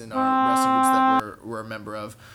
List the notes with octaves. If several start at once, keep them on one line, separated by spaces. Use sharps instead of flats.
C4